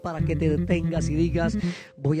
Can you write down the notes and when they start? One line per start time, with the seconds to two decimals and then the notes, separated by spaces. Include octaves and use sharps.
0.19 F1 F2 D3 E3
0.32 D3
0.46 E3
0.57 F3
0.71 E3
0.84 E3
0.96 C2 B2 E3
1.34 E3
1.44 A3
1.53 G#3
1.63 F3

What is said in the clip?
para que te detengas y digas, voy